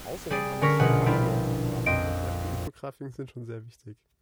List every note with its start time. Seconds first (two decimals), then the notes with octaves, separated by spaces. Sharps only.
0.30 G3 G#4 D5
0.61 D3 C#4 A#4 C#6 A#6 B6
0.80 A#1 B2 F#4 G#4 F#5
1.06 G3 D4 E4 F4
1.86 F2 C4 D#5 D7